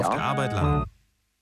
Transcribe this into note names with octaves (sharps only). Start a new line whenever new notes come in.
G#3 F#5
D3 F#3 A3 D#6